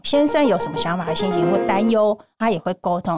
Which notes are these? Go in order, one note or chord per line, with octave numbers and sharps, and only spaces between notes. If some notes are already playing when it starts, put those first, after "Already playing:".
A#4
A#4
A#4
A#4
A#4
A#4
G#4
F4
C4
A#3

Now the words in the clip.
先生有什么想法和心情或担忧，他也会沟通。